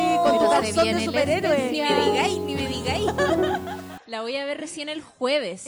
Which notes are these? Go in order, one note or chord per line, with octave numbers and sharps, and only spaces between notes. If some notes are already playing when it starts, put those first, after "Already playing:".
Already playing: A#1
B4
A#3 A#4
G#4
F#1
F#3
G#1
A#3
F#2 G#4
A#4
G#4
F#2
E1
E1
F#2 F#4
E4
F#4
F#2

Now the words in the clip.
No, con tu calzón de el superhéroe. Ni me digáis, ni me digáis. La voy a ver recién el jueves.